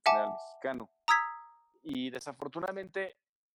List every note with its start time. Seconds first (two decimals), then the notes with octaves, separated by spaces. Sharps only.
0.06 E5 F#5 G#5 A5 D6
1.08 A#5 D#6 E6 G#6 B6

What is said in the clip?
tener al mexicano. Y desafortunadamente